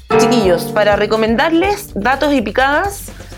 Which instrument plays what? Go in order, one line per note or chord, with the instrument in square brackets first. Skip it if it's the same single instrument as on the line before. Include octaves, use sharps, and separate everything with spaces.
[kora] D3 G3 A#3 A4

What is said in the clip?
Chiquillos, para recomendarles datos y picadas,